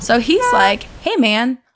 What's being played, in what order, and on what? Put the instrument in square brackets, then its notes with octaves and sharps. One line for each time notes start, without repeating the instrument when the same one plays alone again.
[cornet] B4